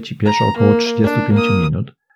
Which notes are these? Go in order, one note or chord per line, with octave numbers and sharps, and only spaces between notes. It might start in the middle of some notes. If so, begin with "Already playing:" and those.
A#5
A#3
D4
A#3 D#6